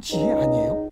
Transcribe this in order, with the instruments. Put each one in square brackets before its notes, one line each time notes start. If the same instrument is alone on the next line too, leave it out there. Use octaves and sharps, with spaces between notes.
[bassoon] C#2 [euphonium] D#4